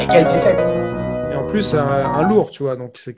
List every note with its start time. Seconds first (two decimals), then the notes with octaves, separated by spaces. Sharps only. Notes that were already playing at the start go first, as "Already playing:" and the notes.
Already playing: C#2
0.09 C#3 D#5 F#5
0.25 B1 C#5 F5
0.37 B4
0.42 B1 A#4 C#5
0.53 C#5
0.58 F3 B4 D#5
0.75 A#2
0.92 B1
1.07 B2
1.23 D#2
1.40 D#2
1.57 B2
1.72 B2
1.88 B1 C#5 F5
2.04 B2 A#5
2.14 G#5
2.22 F#5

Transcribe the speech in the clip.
Et quelle défaite? Et en plus, un, un lourd, tu vois, donc